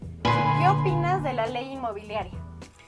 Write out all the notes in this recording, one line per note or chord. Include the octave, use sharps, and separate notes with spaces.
A#2 D3 B4 G#5 C6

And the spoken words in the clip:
¿Qué opinas de la ley inmobiliaria?